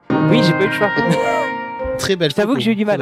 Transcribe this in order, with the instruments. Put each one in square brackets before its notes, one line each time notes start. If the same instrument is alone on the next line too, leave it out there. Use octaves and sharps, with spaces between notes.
[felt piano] D#3 D#4
[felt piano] C4 [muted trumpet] C5
[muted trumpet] A#4
[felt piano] A#3
C4
C4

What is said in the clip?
Oui, j'ai pas eu le choix. très belle photo, que j'ai eu du mal.